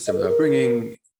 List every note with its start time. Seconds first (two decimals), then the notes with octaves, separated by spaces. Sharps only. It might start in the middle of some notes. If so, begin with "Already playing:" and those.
0.07 D#5
0.13 A4
0.18 B4
0.23 G#4
0.28 A#4